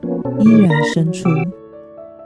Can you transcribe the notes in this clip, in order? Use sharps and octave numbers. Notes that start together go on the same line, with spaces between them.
F3 A#3 B3 C#4
B2 C4 C#4 A4
A#2 D#3 E3 G#3 C#5 D6
A#3 D4 A#4 A#5 B5 A#6
F#3
C3 F#4 G4 D6 E6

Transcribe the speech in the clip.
依然伸出。